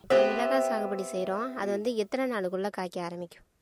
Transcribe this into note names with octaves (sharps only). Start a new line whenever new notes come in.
B3 C4 G4 C5 E5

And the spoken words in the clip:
இப்போ மிளகாய் சாகுபடி செய்கிறோம் அது வந்து எத்தனை நாளுக்குள்ள காய்க்க ஆரம்பிக்கும்?